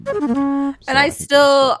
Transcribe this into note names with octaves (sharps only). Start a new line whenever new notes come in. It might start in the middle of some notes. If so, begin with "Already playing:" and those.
C#5
G#4
D4
A#3
C#4